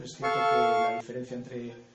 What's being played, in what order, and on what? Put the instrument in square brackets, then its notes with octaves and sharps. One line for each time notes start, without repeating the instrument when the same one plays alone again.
[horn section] A4 [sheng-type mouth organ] F5 C#6